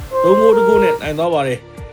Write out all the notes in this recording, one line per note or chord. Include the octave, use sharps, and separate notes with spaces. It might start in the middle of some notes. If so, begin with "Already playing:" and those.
C5
A#4